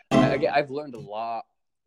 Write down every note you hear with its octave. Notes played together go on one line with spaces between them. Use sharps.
B1 C3 A3 A4 E5 C6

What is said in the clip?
I, I've learned a lot